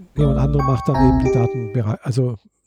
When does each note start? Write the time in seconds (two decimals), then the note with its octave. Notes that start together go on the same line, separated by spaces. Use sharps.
0.17 A#1 A3 D5
0.59 G5 C#6
0.94 G1 C#2 C4 E5 G#5 A#5
1.22 D#4 G4